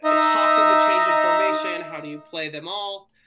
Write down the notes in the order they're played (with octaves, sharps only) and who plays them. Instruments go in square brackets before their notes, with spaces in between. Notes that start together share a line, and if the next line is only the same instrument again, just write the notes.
[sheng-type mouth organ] D#4 D#5 E5 A#5